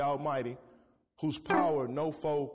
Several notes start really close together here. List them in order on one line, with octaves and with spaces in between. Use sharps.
G4 E4 D4